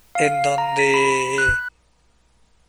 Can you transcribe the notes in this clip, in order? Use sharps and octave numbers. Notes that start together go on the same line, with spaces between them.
F5
A#5
B6
B5
F#6